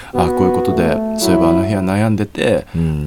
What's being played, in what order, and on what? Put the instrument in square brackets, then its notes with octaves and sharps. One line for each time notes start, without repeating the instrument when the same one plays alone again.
[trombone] B3 [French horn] F#4
[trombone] A3
[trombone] F#3 [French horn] E4